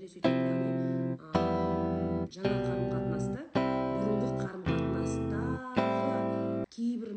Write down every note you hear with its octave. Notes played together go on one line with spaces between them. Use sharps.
C3 F3 C4 E4
F2 E3 G3 B3 E4
C2 B2 G3
C2 C3 G3 C4 E4
E2 C3 E3 A3
A2 G3 C4 E4